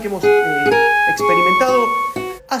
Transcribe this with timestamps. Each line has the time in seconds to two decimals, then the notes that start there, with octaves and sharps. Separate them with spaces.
0.23 G#4 F#5
0.66 G#4
0.71 A#4 G#5
1.19 G#4 C#6
1.68 F#4 C#6
2.16 F#4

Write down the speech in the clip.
que hemos eh, experimentado ha